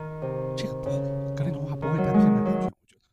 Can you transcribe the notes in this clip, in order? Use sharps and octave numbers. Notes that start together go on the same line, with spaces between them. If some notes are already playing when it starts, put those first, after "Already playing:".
Already playing: D#3
C3
C#3
D#3
F#3
G#3
F#3